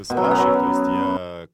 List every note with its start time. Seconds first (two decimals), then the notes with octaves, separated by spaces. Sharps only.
0.10 B2
0.17 F#3
0.24 C#4
0.31 B3
0.38 F#3